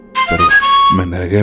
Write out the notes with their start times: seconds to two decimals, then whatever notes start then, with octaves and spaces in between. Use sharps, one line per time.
0.16 C6
0.27 F5
0.39 D#6
0.50 G#6
0.61 C#6